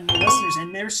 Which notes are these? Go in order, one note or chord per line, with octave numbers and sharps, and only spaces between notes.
G7
F7
D#7
C#6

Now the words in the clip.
of new listeners and there's